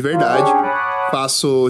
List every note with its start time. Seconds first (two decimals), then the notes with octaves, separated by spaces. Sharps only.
0.12 F#3 A#3 F4
0.33 C#4 D4 G4 G#4 C#5
0.63 C#5 F#5 A5 B5 D6 D#6